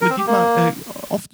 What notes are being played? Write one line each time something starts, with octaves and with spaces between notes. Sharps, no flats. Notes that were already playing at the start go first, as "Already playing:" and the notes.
A#4
C4
G4
A#3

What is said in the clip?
mit Dietmar äh, oft